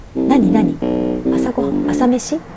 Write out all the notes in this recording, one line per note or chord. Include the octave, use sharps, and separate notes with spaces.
C2
E1
B1
C2
C#3
G1
D2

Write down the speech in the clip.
何何？朝ごはん朝飯？